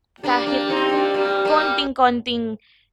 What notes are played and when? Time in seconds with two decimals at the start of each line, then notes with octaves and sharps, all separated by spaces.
0.23 A#3 D4 G4
0.46 A#3 D4
0.69 C4 D#4
0.91 A#3 D4
1.14 G3 A#3
1.45 G3 A#3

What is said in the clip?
kahit konting-konting